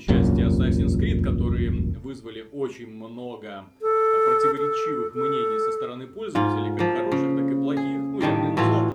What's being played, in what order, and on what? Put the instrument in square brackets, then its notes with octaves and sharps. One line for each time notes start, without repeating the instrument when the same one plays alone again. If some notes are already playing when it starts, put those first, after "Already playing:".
[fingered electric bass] E1 C2 F#2 A#2
[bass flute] A4
A4
A4
[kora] G#2 F4
F3 A#3
C#3
G#4
A2 D#3 G3 A#3
A2 E3 F4 F#4